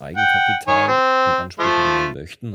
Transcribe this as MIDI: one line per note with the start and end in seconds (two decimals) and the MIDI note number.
0.17 0.55 78
0.17 0.55 79
0.68 0.86 51
0.68 0.86 73
0.68 0.86 80
0.88 1.39 60
1.59 2.08 53
1.59 2.08 57
1.59 2.08 65